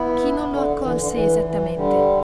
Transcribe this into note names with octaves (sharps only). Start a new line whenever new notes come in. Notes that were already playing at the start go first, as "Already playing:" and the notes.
Already playing: B3 E4
D3
E3
D3
E3
E3
D3 G3